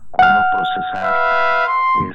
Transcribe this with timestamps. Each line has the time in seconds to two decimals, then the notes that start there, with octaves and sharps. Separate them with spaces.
0.19 F#5 F6
1.02 B4 E5 F5
1.66 C6